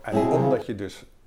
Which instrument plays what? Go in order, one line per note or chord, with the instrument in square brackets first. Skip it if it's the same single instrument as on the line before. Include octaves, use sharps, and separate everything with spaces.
[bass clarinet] A2 [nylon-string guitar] G#3 C4 E4 G#4
[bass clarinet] B2
C3
C#3